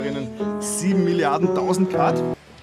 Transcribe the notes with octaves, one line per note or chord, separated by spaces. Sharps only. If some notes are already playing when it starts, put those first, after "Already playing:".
Already playing: A3
G#3
G3
F#3
E3
B2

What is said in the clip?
drinnen 7 Milliarden 1000 Grad.